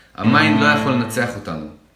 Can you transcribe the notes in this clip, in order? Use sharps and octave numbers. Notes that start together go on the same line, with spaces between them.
A2